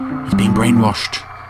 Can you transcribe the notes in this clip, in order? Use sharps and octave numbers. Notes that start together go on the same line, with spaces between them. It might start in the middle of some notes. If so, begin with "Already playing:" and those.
Already playing: C4
D3
G2 G3
B2
A2
B2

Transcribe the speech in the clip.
he's being brainwashed